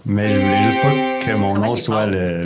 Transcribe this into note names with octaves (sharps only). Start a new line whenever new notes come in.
C4 G4 C#7